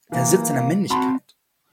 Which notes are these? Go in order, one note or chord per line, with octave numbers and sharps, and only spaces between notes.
E3 A#3
C4 F#4 A5 B5 C6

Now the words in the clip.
der Sitz deiner Männlichkeit.